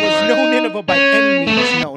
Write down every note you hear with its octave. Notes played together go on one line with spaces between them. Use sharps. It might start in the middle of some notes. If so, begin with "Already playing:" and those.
Already playing: D#4
C#4
A3
B3